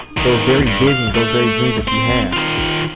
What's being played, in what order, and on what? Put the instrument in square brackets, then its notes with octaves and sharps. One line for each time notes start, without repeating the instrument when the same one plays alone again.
[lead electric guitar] E2 D#3
G2
F5
A3
C4 C6
D#3 F4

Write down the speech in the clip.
those very visions, those very dreams that you have,